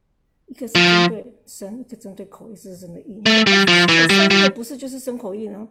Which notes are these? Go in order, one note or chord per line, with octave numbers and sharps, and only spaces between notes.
F3
A3
G3
F3
E3
G3
G3